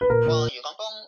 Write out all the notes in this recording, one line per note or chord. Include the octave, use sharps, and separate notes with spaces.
B4
A#2 A#4
A#2